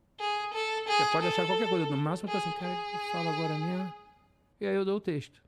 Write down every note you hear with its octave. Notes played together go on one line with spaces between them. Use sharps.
G#4
A4
G#4
A4
G#4
G#4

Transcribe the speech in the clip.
Você pode achar qualquer coisa. No máximo, eu tô assim, cara, o que eu falo agora mesmo? E aí eu dou o texto.